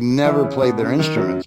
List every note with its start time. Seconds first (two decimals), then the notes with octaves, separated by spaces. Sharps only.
0.25 E3 E4
0.43 C#3 C#4
0.61 B2 B3
0.80 C#3
0.99 D#3
1.17 F#2 F#3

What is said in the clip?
never played their instruments